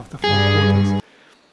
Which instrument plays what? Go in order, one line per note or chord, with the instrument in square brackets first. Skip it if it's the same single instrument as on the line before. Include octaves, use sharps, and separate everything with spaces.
[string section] G2 [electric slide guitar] G#4